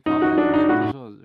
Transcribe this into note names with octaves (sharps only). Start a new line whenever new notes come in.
F#2 D#4
F#4
F#3 D4
D#4
A2 F#4